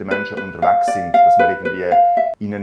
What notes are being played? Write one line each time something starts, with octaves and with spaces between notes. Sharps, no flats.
B4
B4
F5
D5
F5
B4
B4
F5
E5